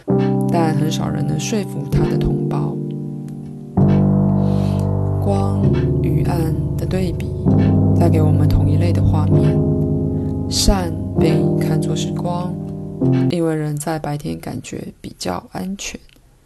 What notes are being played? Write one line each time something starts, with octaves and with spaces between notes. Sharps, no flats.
C3 G3 D4 G4
D3 G3 A#3 F4
G1 G2 D3
D2 C3 F3
G1 G2 D#3 G#3 C4
D#2 D3 G#3 C4 F4
D#3 G3 D4 F4
C3 F3 C4